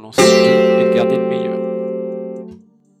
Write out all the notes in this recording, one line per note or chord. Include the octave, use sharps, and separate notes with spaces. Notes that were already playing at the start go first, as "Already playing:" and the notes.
F#3 A3 C4 G4